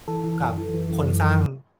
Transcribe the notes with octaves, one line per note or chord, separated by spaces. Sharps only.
E3 A4
E3
F#2
E3
E3
F#2
F#2
E3